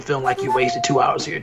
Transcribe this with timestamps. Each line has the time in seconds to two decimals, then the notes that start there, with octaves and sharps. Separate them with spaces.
0.25 F#5
0.36 G4
0.48 A5
0.60 F5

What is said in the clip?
feeling like you wasted two hours of your